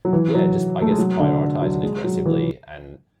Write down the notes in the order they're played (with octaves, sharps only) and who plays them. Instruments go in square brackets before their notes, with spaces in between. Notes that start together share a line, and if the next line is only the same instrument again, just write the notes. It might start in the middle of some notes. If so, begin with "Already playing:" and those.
[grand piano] F#3
E3
F#3
A3
G#3
F#3
D3
F#3
G#3
F#3
E3